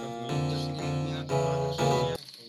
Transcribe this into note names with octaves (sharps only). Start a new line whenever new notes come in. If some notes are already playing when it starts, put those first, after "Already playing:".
Already playing: A#2 A#3
F2 D3
F2 D3
E2 C#3 E3
E2 A#2 C#3 E3 A#3
B2 B3